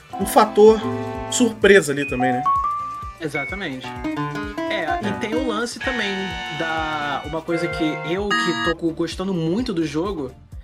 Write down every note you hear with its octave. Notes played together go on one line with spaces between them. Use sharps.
C4 E4 F#5
A2 A3 B3 G4 A4 C6
D#7
F#5
C#6
D6
C#7
B2
D#4
D3
G#3
E4
F4
B2
D#4
A#2 F#5 A5 G#6 A#6
D#3 C5 F5
A#3 E4 D#6 G#6 A#6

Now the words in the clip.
um fator surpresa ali também, né? Exatamente. É, é, e tem o lance também da. Uma coisa que eu que tô gostando muito do jogo